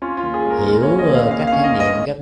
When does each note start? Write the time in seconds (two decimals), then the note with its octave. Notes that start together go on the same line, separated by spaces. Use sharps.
0.02 C#4 F4
0.17 F4
0.23 D#2
0.34 G#4
0.45 G#3
0.50 A#4
0.66 D#2 A#4
0.83 C#4 C#5
0.99 D#5
1.09 D#2
1.15 F5
1.31 C#4 F5
1.47 C#4 F5
1.64 D#5
1.74 D#2
1.80 D#5